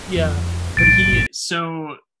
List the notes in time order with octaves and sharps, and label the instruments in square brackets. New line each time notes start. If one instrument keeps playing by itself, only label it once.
[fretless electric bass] F2
[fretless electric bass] C2 A#2 F3 [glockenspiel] A6 D7
[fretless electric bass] G1 A#2